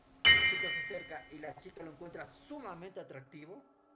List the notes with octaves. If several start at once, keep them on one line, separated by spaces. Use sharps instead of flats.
A#6 C7 D7 F#7